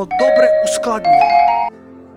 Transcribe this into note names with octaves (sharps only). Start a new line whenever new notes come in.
F#5
D#5
C#5
D#5
F5
F#5
G#5
F5
F#5
A#5